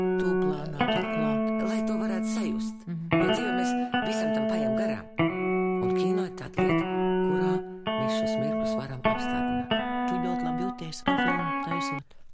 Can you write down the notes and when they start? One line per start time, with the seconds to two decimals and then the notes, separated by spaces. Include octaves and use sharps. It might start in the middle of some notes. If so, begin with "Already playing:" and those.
Already playing: F#3
0.81 B3
0.88 A3
0.96 F#3
1.03 A3
3.13 E3
3.20 F#3
3.29 A3
3.37 B3
3.94 B3
4.02 A3
5.19 E3
5.30 F#3
6.58 F#3
6.69 E3
6.81 F#3
7.87 A3
9.05 A3
9.15 B3
9.71 A3
9.79 B3
11.08 C#4
11.18 B3
11.28 C#4
11.39 C#4
11.71 C#4